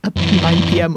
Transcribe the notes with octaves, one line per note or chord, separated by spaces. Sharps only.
F#2 E3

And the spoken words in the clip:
at 9 p.m.